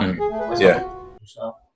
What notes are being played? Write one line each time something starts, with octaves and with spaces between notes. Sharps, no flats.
G#4
A3
B4
F4
F#4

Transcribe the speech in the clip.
Mm. Yeah. So,